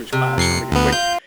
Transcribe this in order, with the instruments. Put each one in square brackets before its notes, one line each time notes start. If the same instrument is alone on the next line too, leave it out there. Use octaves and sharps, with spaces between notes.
[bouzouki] C3
[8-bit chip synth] F2 C7 C#7
D2 B3
[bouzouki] F4 [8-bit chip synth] G6